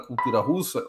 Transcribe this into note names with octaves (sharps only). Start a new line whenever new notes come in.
B5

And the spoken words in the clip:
cultura russa,